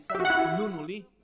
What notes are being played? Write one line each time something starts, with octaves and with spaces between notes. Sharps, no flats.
E5
G4
F#4
F#5
E4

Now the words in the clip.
samo pljunuli